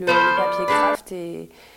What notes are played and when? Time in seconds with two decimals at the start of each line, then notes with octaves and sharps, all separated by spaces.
0.07 F3 B3 F4 A4 C5
0.38 D5
0.68 A3 D4 G#4 B4